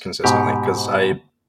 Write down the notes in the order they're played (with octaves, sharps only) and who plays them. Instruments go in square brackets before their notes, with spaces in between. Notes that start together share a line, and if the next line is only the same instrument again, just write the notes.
[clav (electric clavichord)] G#2 B2 G4